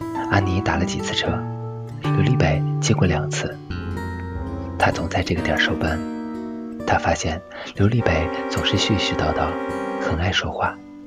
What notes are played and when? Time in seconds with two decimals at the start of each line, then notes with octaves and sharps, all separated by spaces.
0.15 A5
0.41 F#4
0.73 G3
1.25 A#2
2.04 D3
3.70 F#1 F2 G#3
4.30 C#2 C#3 C4
4.85 F#2 C#3
5.36 A#3 D#4
7.99 C4 C#4 G4 A#4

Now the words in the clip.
安妮打了几次车，刘立北接过两次。他总在这个点儿收班。他发现刘立北总是絮絮叨叨，很爱说话，